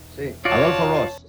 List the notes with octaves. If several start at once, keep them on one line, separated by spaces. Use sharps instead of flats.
F4 F#4 C#5 D5 A5